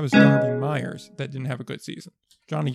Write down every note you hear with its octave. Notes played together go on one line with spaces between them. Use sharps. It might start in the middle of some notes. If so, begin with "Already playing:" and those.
C#3 E3 G#3 C#4